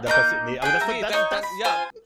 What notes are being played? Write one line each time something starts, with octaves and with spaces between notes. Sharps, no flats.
A#3 D#4 A#5 G6
G#4 F#5 G5
E5 A#5
D#4 C#5
B5
F4 C5 G#5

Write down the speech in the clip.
da passiert, nee, aber das wird, Nee, das, dann, dann, das ja,